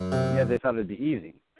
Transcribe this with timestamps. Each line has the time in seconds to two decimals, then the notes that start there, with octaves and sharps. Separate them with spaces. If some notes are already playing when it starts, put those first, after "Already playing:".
Already playing: F#2
0.12 C3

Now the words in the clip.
yeah, they thought it'd be easy.